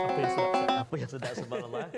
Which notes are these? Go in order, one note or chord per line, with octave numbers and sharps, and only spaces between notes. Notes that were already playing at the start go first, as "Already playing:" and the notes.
Already playing: F#3
C4
F#4
F#3
C4
C4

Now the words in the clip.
Apa yang sedap Ustaz? Apa yang sedap subhanallah.